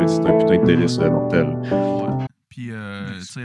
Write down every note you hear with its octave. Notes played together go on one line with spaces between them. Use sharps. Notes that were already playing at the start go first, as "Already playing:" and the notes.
Already playing: E3 A3 A4
A3 E4 A4
B2
G3 D4
B2
G3 D4
C3